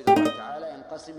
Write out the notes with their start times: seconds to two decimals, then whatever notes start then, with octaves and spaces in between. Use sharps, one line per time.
0.07 G4
0.16 D#4
0.25 D#5